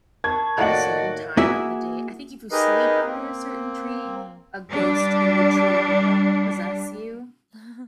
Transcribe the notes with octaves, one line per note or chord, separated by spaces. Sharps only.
A#4 A5 C#6 G#6
A2 D#3 A#3 F#4 D5 D#5 F#5
A#3 E4 F#4 G#4 E5
D#4 G4 G#4 A#4 B4 D#5
A#3 C4
G3 D4